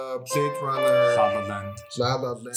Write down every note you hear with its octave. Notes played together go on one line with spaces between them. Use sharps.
C5
D5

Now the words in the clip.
Blade Runner, La La Land. La La Land.